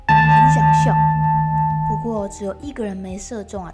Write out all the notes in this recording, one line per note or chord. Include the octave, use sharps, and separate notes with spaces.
C#2 D#3 A3 A5